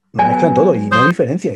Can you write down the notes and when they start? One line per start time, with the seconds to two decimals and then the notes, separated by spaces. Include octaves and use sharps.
0.19 F#3 B3 D5 G#5
0.92 F#3 C5 D#6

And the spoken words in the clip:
Lo mezclan todo y no diferencia.